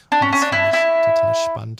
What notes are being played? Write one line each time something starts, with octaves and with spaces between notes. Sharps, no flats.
D4
C#4
C#4
D4
E4
E4